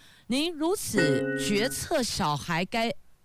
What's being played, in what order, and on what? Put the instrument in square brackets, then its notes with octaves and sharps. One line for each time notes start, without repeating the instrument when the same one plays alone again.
[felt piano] C#3 C4 G#4 F#6 A#6 E7